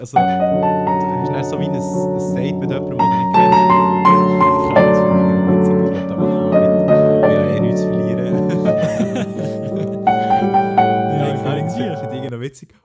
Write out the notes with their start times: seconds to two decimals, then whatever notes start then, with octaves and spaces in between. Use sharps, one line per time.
0.16 F#2 F#5
0.40 D#5
0.51 D3 F#3
0.63 A5
0.87 F#2 A#5
1.22 D3 F#3
1.58 F#2
1.93 D3 F#3
2.28 F#2
2.63 D3 F#3
2.99 F#2 A#5
3.34 D3 F#3 A3 A5
3.52 A#5
3.70 F#2 C6
4.05 D3 F#3 A3 C6
4.40 F#2 C6
4.76 D3 F#3 A3 D5
5.11 F#2
5.47 D3 F#3 A3
5.82 F#2
6.18 D3 F#3 A3
6.52 F#2 D#5
6.88 D3 F#3 A3 D#5
7.23 F#2 D5
7.58 D3 F#3 A3
7.94 F#2
8.30 D3 F#3 A3
8.64 A2 D#5
9.00 G3
9.36 A2
9.71 G3
10.06 A2 F#5
10.30 G5
10.42 G3
10.54 G5
10.77 A2 F#5